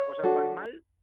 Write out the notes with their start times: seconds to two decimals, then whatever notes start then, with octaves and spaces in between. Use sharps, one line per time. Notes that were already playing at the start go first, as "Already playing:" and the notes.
Already playing: C#5
0.23 D4 F#4 A4